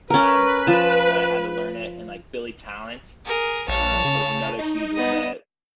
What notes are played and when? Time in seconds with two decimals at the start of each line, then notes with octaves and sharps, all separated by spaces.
0.10 C#4 A#4 B4
0.67 F3 A5
3.26 G#4 A#4
3.68 A#1 C#5 A5
4.05 C#3
4.59 D#4
4.94 B3 D#5